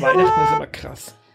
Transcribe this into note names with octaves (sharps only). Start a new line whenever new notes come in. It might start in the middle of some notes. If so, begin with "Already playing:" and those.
C5
F#4
A4